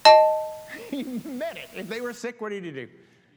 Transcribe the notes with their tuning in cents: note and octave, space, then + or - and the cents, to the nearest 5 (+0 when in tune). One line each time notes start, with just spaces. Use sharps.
D#5 +0 A5 +0